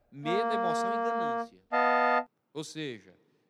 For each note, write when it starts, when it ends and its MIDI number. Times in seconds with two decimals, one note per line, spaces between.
0.25 1.41 58
1.73 2.18 59
1.73 2.18 75
1.73 2.18 77
1.73 2.18 81